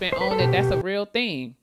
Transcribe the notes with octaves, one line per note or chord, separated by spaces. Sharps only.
C5
B4
A4
B2 G4
B2